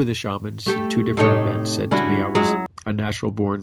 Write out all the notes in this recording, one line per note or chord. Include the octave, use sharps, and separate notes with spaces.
A3 G4 A4
A2 C3 A3 D#4 C#5
D3 G3 C#4 D4 E4 F#4
F#3 G#3 F4 G#4